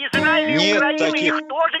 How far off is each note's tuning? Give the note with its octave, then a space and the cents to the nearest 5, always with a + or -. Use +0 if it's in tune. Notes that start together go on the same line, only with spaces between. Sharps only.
D#4 -15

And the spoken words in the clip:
Израиль и нет Украина таких, их тоже